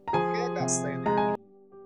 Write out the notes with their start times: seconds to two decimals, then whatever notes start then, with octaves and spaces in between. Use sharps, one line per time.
0.08 A#5
0.13 F3 G#4 G#5
0.60 C3
1.06 G#3 A#5
1.17 G#5